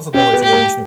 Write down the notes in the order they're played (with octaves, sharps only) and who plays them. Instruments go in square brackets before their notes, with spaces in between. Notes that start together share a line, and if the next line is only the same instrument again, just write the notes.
[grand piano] C#4 [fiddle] G4
[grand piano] B3
[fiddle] G4
[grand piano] A#3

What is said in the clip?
задавать, и я объясню,